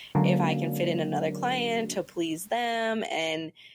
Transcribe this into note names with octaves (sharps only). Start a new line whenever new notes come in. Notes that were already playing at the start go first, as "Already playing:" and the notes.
D3 F#3 G#3 A#3 C#4 D4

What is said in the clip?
if I can fit in another client to please them and,